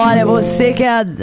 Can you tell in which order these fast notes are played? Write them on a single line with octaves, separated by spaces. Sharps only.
A3 B2 F3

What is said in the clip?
Olha, você que, a,